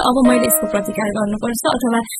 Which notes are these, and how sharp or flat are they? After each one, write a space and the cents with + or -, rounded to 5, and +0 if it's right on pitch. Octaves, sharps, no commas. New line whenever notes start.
D#4 +10 E5 +45 C6 -5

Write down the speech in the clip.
अब मैले यसको प्रतिकार गर्नुपर्छ अथवा